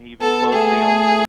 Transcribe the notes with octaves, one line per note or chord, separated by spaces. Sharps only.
B3 A4
A3 G#4